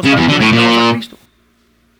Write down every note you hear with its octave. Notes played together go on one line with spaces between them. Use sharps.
C#3
E2
D3
A2
A#2